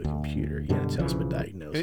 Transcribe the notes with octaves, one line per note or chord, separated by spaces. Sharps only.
D2
F#2 B2 D3 G3
B1 C#3 E3 F3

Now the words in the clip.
a computer, and it tells them a diagnosis.